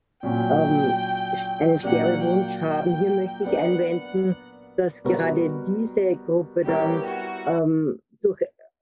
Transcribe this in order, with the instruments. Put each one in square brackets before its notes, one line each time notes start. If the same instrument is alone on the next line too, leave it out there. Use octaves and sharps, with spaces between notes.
[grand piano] A#2 F#3 C#4 [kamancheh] G5
[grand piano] A#2 F#3 A#3 D4 G4 [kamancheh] F#5
[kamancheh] G5
[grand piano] B3 D4 A#4 [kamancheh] F#5
[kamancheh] F#5
[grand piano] B2 G3 B3 F#4 A#4
[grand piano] G3 B3 E4 A#4 C#5 [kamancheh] G4
[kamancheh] F#4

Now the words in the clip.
ähm, einen Sterbewunsch haben. Hier möchte ich einwenden, dass gerade diese Gruppe dann ähm, durch,